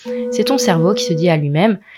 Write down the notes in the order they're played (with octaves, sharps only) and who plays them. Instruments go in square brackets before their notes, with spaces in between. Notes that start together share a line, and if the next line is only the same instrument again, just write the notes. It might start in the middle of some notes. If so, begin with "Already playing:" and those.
[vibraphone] A#3 [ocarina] B4